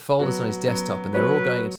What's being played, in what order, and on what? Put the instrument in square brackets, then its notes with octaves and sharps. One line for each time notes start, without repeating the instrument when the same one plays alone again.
[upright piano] F#3 B3 F#4
F#3 B3 F#4
[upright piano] F#3 B3 F#4 C#5 [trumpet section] B4